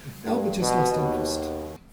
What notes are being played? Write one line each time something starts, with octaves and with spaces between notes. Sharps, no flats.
G2
B2
D#2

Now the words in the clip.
Albert just lost interest